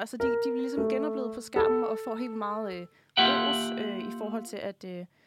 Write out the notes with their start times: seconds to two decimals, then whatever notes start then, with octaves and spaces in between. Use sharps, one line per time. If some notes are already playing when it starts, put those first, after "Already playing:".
0.20 A#4
0.78 A3
1.56 A4
3.17 A#3 F4 G4 E5 F#5 G5